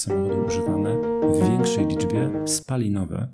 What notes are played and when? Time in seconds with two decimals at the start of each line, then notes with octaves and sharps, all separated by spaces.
0.10 G3
0.29 A#3
0.48 A#3
0.66 D#3
0.85 A#3
1.03 A#3
1.22 D#3
1.41 F#3
1.59 A#3
1.78 D#3
1.96 A#3
2.15 G#2
2.34 D#3